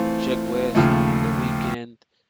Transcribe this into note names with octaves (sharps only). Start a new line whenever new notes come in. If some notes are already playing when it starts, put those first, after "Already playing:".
Already playing: E3 A3 C4 F4
D#2 C#3 F3 A3